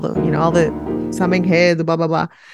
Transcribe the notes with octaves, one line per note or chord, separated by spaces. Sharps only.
D2 D3 F#3 A#3 D#4
D2 D3 F#3 A#3 D#4
A#2 F3 A#3 D#4 G4
A#2 F3 A#3 D#4 G4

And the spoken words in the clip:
the you know all the samba enredo blah blah blah